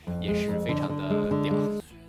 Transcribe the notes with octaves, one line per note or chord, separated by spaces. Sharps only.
F2
G#3
F2
D3
D3
G#3
D3
G#3